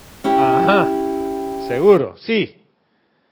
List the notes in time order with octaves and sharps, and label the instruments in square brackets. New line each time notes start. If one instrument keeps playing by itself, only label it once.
[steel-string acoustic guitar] C#4 E4 G4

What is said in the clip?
Ajá. Seguro, sí.